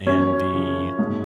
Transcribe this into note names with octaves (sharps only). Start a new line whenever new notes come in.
F#2 C#4 C#5
C#3 F3
G#2